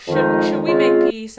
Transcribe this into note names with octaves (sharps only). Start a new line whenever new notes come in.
F2 D#3 G#3 D#4
C#3 G#3 C4 F4